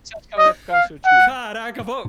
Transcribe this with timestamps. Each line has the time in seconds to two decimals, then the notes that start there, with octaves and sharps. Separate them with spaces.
0.38 D#5
0.73 F5
1.06 F#5